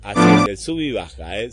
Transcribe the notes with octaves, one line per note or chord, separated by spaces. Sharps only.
A2 F3 B3 D4 D6